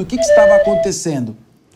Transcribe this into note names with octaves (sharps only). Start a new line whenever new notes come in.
E5
D5
E5